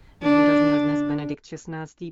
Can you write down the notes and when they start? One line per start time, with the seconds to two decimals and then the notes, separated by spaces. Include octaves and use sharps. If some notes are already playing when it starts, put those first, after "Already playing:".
0.23 D4